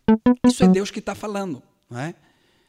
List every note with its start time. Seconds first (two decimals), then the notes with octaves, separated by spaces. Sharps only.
0.08 A3
0.26 B3
0.44 B3
0.62 F#3